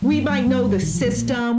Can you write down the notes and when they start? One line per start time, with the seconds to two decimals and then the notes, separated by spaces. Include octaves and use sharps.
0.02 G3
0.11 G2 A#3
0.29 G2 G3
0.47 G2 G3
0.64 G1
0.81 A#1 D#3
0.95 F3
1.00 A#1
1.05 G3
1.16 A#2 A#3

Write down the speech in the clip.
We might know the system.